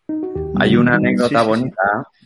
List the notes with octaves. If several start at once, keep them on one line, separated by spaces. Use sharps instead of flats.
D#4
F#4
D#2 G4
G3
F#4
D#3
G3 D#4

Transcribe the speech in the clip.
Hay una anécdota bonita,